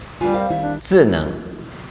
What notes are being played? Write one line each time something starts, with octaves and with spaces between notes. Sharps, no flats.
D2 G3 B3 D4 F4 B4 G#5
D2 C4 A#4 F5
D#3 G3 E4
D4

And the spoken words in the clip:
智能。